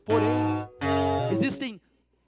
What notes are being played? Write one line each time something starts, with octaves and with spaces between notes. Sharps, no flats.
G#2 B2
F#2 C#3
B2
A2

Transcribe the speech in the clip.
Porém, existem.